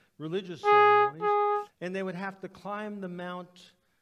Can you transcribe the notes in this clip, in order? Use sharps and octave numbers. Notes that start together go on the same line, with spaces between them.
G#4
G#4